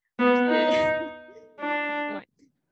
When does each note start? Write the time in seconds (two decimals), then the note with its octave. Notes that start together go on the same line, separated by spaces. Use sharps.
0.19 B3
0.48 D#4
1.60 D4